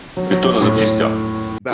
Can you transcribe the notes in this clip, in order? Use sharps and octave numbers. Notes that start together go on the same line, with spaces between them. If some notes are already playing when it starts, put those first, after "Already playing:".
F#3
F#3
F#3
A2
A2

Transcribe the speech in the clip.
И то на запчастях. Да.